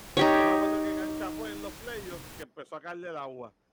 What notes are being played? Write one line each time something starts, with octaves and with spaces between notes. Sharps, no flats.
D#4 G4 C#5